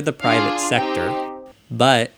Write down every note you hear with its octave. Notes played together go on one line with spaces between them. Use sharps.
D4 F4 G#4 F5
C4 D#4 G4 G5